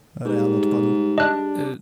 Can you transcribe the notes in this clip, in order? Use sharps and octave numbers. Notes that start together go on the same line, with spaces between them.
G#2 G3 G4 G#4
D4 D#5 F#6